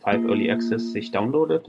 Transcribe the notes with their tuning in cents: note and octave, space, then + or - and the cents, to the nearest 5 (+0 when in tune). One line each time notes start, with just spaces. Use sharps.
A#3 +0 F4 -20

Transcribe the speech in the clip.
5 Early Access sich downloadet,